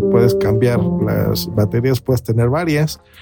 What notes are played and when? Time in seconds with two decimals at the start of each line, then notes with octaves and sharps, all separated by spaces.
0.01 G3
0.75 F3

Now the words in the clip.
puedes cambiar las baterías, puedes tener varias